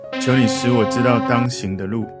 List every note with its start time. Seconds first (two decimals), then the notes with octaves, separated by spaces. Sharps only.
0.12 C4